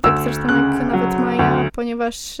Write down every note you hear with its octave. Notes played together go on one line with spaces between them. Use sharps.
D2 E6
C#3 F#6
F#3
D2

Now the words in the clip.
tak zresztą jak nawet Maja, ponieważ